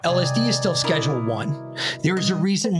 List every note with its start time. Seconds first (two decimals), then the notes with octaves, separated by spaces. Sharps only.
0.08 C3 D#3 G3 D#4 G#4 D5 G#5
0.84 E4 F#4 A#4 D#6
1.40 B2
2.17 G2 G3 D#5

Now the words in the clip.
LSD is still scheduled one. There is a reason